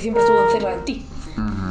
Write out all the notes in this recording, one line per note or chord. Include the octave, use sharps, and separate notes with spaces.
A#4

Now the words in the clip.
siempre estuvo encerrada en ti.